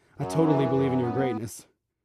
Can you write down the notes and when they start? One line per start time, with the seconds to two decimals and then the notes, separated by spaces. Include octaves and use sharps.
0.18 F#2
0.45 E3
0.73 F#2
1.01 B3